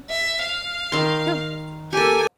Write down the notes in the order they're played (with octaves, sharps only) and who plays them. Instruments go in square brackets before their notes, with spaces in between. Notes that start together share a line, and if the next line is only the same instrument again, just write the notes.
[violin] E5
F5
[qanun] D#3 C6
[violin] A#3 G#5 [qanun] G4 A4